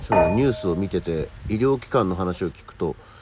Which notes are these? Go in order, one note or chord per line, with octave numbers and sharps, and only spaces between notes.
D#5 A5